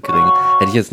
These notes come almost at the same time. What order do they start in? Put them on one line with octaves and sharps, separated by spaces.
C#5 F#4 F5